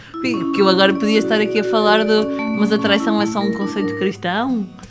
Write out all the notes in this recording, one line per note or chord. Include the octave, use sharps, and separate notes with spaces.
E4
C#4
E4
C#4
D5
F#4
D5
F#4
A4
D5
C#4
A3
C#4
C#4
E4
A3
A#4
D4
A#4